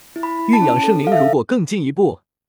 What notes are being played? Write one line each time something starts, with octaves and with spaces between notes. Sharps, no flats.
E4
B5
E4
A5
C#4
A4
A4 F5
E5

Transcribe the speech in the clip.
运养圣灵如果更进一步，